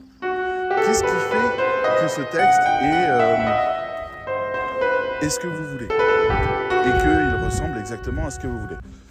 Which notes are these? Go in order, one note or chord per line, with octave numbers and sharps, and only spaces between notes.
F#4
G4
A4
B4
B4
C5
D#5
F#5
G5
F#5
E5
E5
D#5
C5
C5
B4
A4
B4
A4
G4
F#4